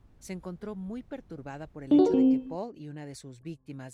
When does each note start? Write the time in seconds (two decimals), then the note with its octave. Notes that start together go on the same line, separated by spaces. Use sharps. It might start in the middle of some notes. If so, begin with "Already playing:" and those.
1.91 D4
1.99 F#4
2.06 A#4
2.14 C4